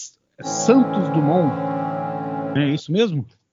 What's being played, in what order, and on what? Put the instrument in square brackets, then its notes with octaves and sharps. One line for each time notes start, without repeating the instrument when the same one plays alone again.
[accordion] A2 D3 E3 C4 C#4